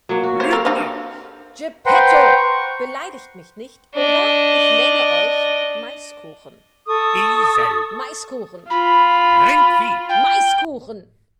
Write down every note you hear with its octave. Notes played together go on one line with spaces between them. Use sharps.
F#3 A#3
F#4
G4 C5 C#5 F5
C4 A4 A#4
F3 D4
B4 C5 F#5 G5 A#5 C6
C#6
D4 D#5
A4 C#6 D#6
F4 B5
G5